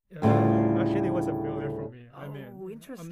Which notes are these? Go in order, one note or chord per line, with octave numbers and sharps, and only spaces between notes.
D2 A2 C#3 G3 F4